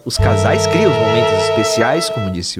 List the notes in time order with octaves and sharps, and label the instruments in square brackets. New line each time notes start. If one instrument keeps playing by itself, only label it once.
[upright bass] G2 D#3 [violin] A4 A#4 [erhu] E5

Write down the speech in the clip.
os casais criam os momentos especiais, como disse